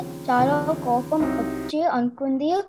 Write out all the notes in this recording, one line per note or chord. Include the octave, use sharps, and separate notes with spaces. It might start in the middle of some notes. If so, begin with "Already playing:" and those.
Already playing: D#2 C#3 F3 C4
D#2 C#3 F3 C4
C2 C3 F#3 C4 D#4